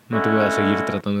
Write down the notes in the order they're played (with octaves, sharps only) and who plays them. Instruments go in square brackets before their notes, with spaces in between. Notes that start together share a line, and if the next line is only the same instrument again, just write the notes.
[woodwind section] D3 G#3 A3 C#4 E4 F#4